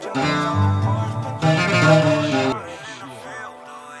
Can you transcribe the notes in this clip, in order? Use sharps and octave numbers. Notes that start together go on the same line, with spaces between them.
C3
F2 D3
G2
A2
A#2
C3 D#3
F3
G3
A#2 F3
D3
D#3
A2 D3
C3